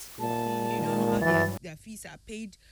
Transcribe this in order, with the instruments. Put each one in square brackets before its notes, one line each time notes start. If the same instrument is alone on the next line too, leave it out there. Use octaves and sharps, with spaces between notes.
[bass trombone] A#2 [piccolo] A5
[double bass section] D#3 G#3
[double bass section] G2 F#3 [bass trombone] E3 [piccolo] A6